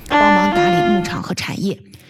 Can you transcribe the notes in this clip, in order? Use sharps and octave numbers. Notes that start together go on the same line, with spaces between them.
D4
F4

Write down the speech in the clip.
帮忙打理牧场和产业。